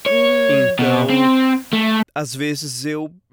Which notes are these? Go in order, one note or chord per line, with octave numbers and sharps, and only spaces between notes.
C#5
B2
C4
A3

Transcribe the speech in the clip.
Hum. Então, às vezes eu